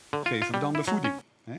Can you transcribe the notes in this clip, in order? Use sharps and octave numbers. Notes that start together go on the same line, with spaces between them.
D3
F4
F4
G3
E4
F#3
C#4